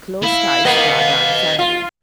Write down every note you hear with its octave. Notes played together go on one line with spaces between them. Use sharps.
E4 F5
A#3 B3 D#5 F#5
F4